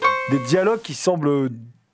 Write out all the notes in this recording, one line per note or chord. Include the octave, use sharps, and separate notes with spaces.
C5 C#6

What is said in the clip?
des dialogues qui semblent